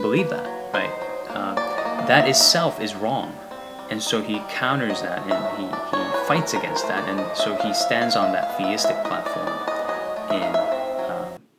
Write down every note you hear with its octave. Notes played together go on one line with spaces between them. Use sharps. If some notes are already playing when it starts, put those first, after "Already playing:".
Already playing: B4
A#3
F#3
D#4 C5
F#3
A#3
F#3 D5
D#5
A#3
F5
F#3
E5
D#4 E5
F#3
A#3
G3
C4
G3
D#4
G3
C4
F#3 D#5
A3
E5
F#3
D4 D5
C#5
F#3
B4
A3
A#4
F3 A#4
C5
A3
D5
F3
D#5
C#4 E5
F5
F3
E5
A3
F5
G#3 E5
F5
B3
E5
G#3
E5
D#4 D#5
D5
G#3
D5
B3
D#5
F#3 D#5
A3
E5
D#4 F5
E5
C4
F#3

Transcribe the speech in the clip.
believe that, right? Uh, that itself is wrong and so he counters that and he, he fights against that. And so he stands on that theistic platform in um,